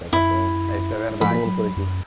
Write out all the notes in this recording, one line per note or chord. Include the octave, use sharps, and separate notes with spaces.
F#2 E4
F3 B5
F#3
F#2